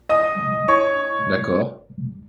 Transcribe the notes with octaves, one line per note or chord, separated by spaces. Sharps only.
D#5 D#6
C#5 C#6